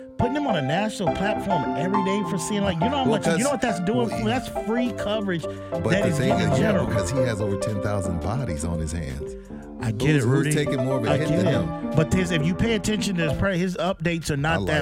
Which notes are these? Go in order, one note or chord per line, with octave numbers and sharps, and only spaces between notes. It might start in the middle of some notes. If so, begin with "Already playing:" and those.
Already playing: C4
G3 F5 A5
C4 E5 G5
C4
C2 E5 G5
C2
F5 A5
C3
C3 A5 C6
E3
E3
F2 F5 A5
C4
E5 G5
D3
A3 D5 F5
A3
D5 F5
A3
G3 E5 G5
C5 E5
G2
D5
G2
G2 D5
E3 C5 E5
G2 C5 E5
F2 D5 F5
C5 E5
F2
D5
F2
D5
C4 C5
C5
G3
D5
C4
D2 D5
A#3
C5
A#3
A#3
G3
D2
C3
C3
C3
C3 D5
E5
D4 D5
C5 E5
D4
E5
E3 D5
A#3
D5
E2
E2
E2
A#3
D5
E3 C5 E5